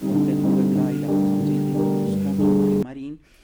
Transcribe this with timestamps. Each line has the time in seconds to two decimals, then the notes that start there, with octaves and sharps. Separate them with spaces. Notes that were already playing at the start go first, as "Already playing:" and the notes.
Already playing: D3 G3 C4 D#4
0.11 D3
0.43 G3 C4 D#4
0.75 D3
1.08 G3 D4 G4 A#4
1.40 D3
1.73 G3 D4 G4 A#4
2.06 G2
2.38 D3 G3 D4 G#4